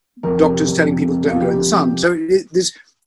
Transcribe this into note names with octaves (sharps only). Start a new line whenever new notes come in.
F2 A#4
C3
C3
F2
F2
C3
C3
F2 F4
F2 G4
C3
C3